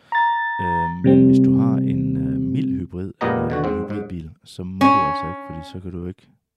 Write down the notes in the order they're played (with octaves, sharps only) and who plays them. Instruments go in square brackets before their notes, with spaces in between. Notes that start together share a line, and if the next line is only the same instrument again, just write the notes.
[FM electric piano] A#5 A6
C3 G3 C4
[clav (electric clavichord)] C#2 A#2 B3 G4 D#5 A#5
B2 D3 F#4
G#2 C4
G#2
[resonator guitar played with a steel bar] C#4